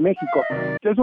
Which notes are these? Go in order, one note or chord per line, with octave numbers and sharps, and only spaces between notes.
F#5
F5
E5
D#5
C3 D#3 F#3 D5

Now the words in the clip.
México. Entonces